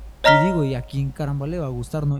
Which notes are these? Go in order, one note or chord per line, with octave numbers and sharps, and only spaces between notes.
C#5 D#5 A#5 F6 B6 G7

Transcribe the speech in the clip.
y digo, ¿y a quién caramba le va a gustar, no?